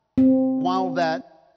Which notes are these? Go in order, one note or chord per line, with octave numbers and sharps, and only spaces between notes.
C4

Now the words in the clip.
while that